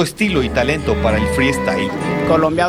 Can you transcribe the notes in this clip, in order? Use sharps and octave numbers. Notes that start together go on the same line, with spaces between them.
D2 D3 F3 G#3 B3 G#4
G#4
D#2 D3 G3 D4 G#4
B4
C3 G3 C4
F2 D3 F3 B3 D4 G#4